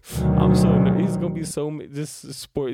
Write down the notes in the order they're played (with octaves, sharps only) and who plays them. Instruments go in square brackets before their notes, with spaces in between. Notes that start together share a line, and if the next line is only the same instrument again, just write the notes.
[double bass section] D2 B2 D#3 F#3